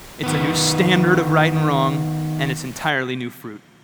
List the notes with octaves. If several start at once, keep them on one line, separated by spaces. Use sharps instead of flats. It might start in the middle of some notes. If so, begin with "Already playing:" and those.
D#3 B3